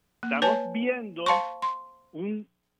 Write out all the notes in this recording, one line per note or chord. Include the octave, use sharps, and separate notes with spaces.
A#3
B4 C#5 G#5 A5
C5 F5 A5 C6 C#6
C6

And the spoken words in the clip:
estamos viendo un,